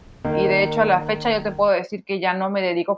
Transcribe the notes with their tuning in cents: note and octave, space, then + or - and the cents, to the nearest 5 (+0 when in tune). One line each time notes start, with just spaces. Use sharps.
D#3 -25 A#3 -10 D#4 +0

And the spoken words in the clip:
Y de hecho a la fecha yo te puedo decir que ya no me dedico